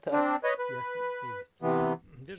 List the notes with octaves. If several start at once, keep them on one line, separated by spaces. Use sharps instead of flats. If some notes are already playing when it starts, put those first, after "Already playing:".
C4 D4
B4 C#5 D#5
B4
C3 E3 B3